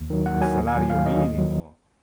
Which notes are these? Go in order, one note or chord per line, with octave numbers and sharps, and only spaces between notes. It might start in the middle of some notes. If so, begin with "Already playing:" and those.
Already playing: D#2
D#3 F#3
D#2 F#5
D#3 F#3 G#5
D#2
G#5
D#3 F#3
D#2 F5
D#3 F#3 D#5
D#2
D#3 F#3